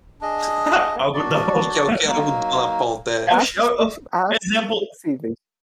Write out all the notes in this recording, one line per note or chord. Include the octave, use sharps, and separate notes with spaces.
D4 G#4 D#5
F#3 D4 F#4 D5
F#3 A#3 D#4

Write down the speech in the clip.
Algodão. O que é o que é algodão na ponta? É É. o é o é exemplo flexíveis.